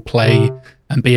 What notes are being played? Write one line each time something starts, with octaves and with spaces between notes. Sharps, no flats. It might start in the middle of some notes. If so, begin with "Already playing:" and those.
C3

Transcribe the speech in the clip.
play and be